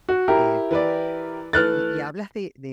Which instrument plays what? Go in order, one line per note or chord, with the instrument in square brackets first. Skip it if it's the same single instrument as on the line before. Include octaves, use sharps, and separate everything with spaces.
[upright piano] F#4
E4 G4 A#4
[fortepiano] E3 B4 D5
[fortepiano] E3 A3 [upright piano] F6 F#6 A6